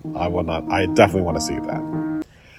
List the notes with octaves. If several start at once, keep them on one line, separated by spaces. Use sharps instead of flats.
D#3
D#3
A#3
D#4
D#3
D#3
A#3
D#4
D#3
D#3